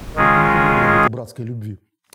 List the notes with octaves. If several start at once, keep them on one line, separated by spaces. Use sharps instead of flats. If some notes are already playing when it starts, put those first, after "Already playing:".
D#3 G#3 C#4 F4 G#4